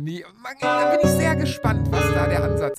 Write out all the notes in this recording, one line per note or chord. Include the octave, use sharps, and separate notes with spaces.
C3 B3 D4
F#2 C3 F#3 C#5
D#2 G#2 C#3
D4 G#4 A4